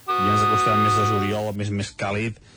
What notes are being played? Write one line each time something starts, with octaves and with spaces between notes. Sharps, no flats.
F#4 D#6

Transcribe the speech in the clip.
ja ens acostem més de juliol, més més càlid